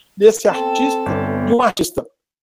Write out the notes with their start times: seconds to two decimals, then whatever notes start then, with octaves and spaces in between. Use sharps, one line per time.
0.50 C4 A4 A5
1.06 G1 B3 D5 E5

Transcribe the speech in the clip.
desse artista, de um artista